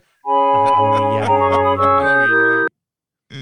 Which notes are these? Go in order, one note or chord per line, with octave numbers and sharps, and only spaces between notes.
C#4 G#4 C#5 G#5 B5
C#4 G#4 C#5
C#4 G#4 C#5 G5 A#5
A#5 C#6
A#5 C#6
B5 D#6
C#4 G#4 C#5 C#6 E6
D#6 G6
E4 G4 A#4